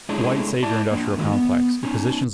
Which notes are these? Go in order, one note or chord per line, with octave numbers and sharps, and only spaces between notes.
G#3 A3 C#4 D4 E4 G#4
E4 D5 A5
A#3 D4
D3 D#3 G#3 F#4
B3
C#4 D#4